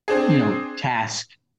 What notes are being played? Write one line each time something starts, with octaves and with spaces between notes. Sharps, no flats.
C4 D4 G#4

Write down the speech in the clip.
you know, task